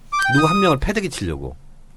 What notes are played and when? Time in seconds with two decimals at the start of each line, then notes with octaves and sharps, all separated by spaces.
0.13 D6
0.19 G6
0.25 G5
0.32 G6
0.38 D#6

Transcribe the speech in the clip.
누구 한 명을 패대기 치려고.